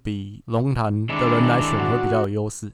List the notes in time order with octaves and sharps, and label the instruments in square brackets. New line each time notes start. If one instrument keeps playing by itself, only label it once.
[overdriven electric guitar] D3 D#3 [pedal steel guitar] G#3 C4 E4 [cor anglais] D4
[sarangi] F#4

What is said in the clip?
比龙潭的人来选会比较有优势。